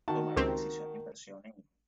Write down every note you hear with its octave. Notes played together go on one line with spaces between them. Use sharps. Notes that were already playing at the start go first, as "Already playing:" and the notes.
D#3 F#4 A5
C#2 C4 G4 A#4